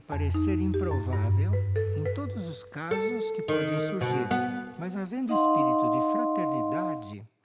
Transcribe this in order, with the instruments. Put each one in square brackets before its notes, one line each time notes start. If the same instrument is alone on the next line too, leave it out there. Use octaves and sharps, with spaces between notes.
[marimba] F2
D#4
G4
F#2
G2
B4
A4
B4
[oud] A4
D#3
B2
B3
[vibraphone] D#4 D#5 F5 F#5 C6